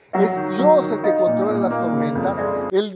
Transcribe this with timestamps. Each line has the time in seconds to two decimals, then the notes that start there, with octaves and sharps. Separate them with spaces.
0.13 F#3 E5 F#5
0.37 D#3
0.59 F#3
0.81 D#3
1.03 D#4 D#5 F5
1.27 A#2
1.49 A#2
1.70 A#3
1.93 C#3
2.15 F2
2.37 G#3 D5 E5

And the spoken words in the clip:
es Dios el que controla las tormentas, el